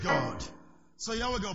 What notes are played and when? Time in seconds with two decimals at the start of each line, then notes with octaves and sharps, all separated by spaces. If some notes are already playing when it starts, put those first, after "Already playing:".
0.07 F2 D#3 A#3 C#4 G4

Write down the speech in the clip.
God. So here we go.